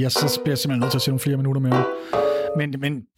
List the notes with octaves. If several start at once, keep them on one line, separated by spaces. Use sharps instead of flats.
B3 A#4 B4
A#4 C5
E4 F#4 G4 B4
C#3 A4 D5 D#6